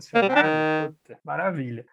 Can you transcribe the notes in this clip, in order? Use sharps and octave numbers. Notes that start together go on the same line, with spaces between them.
A#3
G3
C4
D4
D#3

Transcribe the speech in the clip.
condicionado puta, maravilha.